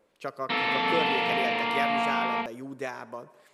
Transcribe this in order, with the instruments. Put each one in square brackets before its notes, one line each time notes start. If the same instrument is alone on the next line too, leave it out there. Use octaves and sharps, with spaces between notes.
[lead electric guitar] A#3 A4